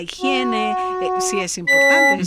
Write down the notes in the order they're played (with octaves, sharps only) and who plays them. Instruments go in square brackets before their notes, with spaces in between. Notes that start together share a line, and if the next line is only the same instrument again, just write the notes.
[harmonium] F#4
[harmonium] C#4 [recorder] B6